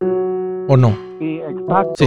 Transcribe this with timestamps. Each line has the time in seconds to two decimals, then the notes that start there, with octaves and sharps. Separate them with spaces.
0.01 F#3
1.49 F#3
1.68 E3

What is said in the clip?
¿O no? Sí, exacto.